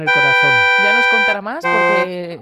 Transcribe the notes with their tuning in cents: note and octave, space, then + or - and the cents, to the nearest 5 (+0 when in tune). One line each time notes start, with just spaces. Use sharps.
B4 +0 G5 +0
F3 +0 C5 +0 G5 -45